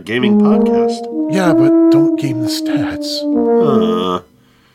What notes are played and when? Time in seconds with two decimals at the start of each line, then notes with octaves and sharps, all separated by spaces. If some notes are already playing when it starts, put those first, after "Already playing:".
0.21 G#3
0.52 A#3
1.15 D#4
1.46 E4
2.09 D#4
2.72 D4
3.34 A#3
3.66 A3